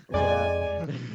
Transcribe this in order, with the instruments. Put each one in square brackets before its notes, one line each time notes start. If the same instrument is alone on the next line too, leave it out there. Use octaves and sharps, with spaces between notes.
[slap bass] F2 [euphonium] G#3 [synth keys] D5 [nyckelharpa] G#5